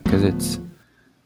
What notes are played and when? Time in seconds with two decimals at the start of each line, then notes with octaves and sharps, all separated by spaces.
0.06 D1 F3 A3 B3